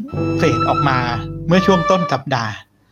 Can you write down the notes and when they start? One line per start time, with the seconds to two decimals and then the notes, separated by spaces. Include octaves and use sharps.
0.13 G1 E3 E6
1.55 D5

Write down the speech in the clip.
เฟดออกมาเมื่อช่วงต้นสัปดาห์